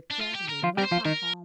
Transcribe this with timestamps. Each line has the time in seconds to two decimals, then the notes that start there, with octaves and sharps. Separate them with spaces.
0.11 D4
0.21 F4
0.35 G4
0.49 A#4
0.63 F3 F4
0.77 G3 G4 A#4
0.85 C5
0.91 F3 F4
1.05 D#3 D#4 A#4